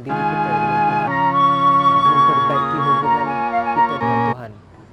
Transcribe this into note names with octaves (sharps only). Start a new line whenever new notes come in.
D#3 G#3 F4 G#5
C#3 F3 C#4 A#5
C#6
C#3 A#3 F4 G#4
D#6
C#6
A#3 F4 C#5 A#5
G#5
F5
G#5
A#5
C#6
A#2 A#3 C#4 A#4 G#5